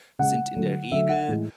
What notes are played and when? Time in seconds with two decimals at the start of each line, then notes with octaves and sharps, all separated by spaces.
0.19 C#3 G#3 F#5
0.55 D3 F#3 A3
0.91 D3 F#3 A3 E5
1.09 F#5
1.28 A2 E3 G#3